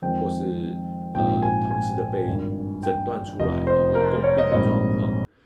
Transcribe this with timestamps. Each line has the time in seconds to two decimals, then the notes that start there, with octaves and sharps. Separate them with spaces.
0.02 F2 D#3 G#3 C4 G5
1.14 A#1 G#2 F3 C4 G5
1.42 G#5
1.71 G#5
2.28 G#1 G2 D#3
2.83 G5
3.39 F1 F2 C3 D#5
3.67 C5
3.95 A#4
4.24 C#5
4.38 D#5
4.52 A#1 G#2 G3 C4 D#5